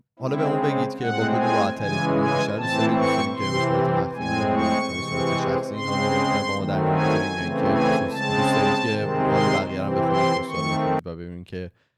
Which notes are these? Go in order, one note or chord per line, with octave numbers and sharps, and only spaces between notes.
C#3 G#3 C4 E4
A2 G#3 C4 F#5
G#5
C#3 E3 G#3 G#5
G#5
A2 E3 C4 A5
C#6
C3 E3 C4 C6
A2 G#3 C4 G#5
C#6
C3 E3 G#3 C4
C#3 G#3 C4 C6
D#3 F#3 A3 C4
G#5
C#3 E3 A3 C4
G#5
C#3 G#3 C4 A5
C3 D#3 G#3 C4
C6
C3 E3 C4
C6
D#3 A3 C4 C#6